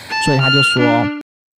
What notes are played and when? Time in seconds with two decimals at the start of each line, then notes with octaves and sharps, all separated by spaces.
0.10 A5
0.40 F6
0.79 D4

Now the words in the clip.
所以他就说